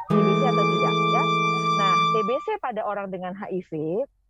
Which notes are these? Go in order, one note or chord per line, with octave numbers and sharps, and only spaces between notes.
E3 G#3 A3 D6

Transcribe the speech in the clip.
TBC atau tidak ya. Nah, TBC pada orang dengan HIV